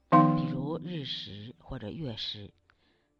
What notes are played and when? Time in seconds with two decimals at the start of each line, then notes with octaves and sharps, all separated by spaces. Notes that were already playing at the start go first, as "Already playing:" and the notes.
0.12 D#3 F3 B3 D#4 F5 C6